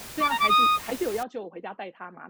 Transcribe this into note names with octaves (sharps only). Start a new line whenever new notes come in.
D6
A#5
D6
D#6